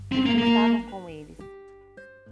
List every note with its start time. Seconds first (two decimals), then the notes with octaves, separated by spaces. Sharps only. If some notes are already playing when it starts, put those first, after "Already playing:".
0.12 C4
0.26 A#3
0.38 A#3